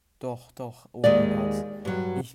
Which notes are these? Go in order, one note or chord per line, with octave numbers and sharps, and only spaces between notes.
D#2 D#3 G#3 D5
G2 F#3